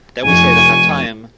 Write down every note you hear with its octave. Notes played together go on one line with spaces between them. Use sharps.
F1 G#5 C#6 D#7